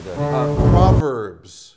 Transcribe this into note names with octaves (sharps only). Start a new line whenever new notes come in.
D3
F#1 B1 A2 D3